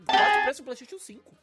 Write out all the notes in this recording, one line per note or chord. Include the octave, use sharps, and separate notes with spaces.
G4 G#4 A5